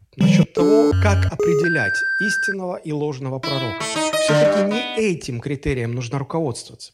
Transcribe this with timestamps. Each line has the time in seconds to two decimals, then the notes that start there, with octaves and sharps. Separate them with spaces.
0.21 D#3 F3 G3
0.57 D4 A4
0.92 F#2
1.40 G#4
1.64 G6
3.43 E4
3.80 A3
3.96 D#4
4.13 D#5
4.28 D3
4.45 G2
4.71 B3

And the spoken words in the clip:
насчет того, как определять истинного и ложного пророка. Все-таки не этим критерием нужно руководствоваться.